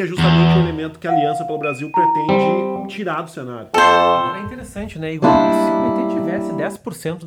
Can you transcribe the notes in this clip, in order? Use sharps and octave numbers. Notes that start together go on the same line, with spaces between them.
E2
F5 F#5
D#7
E4 A#5
G3 C4 G5
F2 A4 C5
G3 G#3 A#3 D4 E4